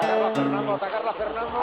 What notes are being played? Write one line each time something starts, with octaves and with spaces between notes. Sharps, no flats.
A3
C#3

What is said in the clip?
Atacarla Fernando, atacarla Fernando.